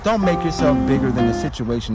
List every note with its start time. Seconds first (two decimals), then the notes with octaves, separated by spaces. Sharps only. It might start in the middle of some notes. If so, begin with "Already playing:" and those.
0.23 F3 G4
0.59 C2 C4
0.94 G#2
1.18 F4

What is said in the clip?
Don't make yourself bigger than the situation